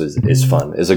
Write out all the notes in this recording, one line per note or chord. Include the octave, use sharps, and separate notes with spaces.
B2
G#2
C3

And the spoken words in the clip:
is, is fun. Is a